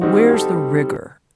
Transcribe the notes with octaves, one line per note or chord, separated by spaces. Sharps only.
D#3 G3 C4 D#4 F#4
G3 C4 D#4 A4